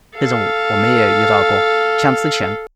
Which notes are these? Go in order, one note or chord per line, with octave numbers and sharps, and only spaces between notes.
A4 F5